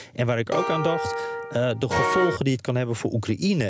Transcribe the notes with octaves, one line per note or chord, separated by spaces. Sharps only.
G4 A#4
F#3 D#4 F#4 A#4